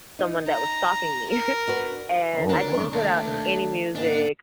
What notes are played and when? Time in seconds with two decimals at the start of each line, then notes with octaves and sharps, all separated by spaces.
0.19 D#4
0.49 A#5
1.30 A#4
1.68 D4 F#4 B4
2.50 E3 C#4 D4 A#4
2.93 D#2 A3 D4 D5
3.95 G#2 C#3 A#3 D4 F#4